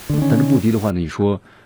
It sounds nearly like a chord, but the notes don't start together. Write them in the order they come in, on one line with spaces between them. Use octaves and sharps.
D3 A3 D#3 C#4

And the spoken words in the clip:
但是不低的话呢，你说